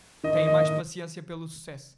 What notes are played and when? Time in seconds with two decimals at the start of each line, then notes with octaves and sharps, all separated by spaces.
0.24 D#3 D#5
0.47 D#5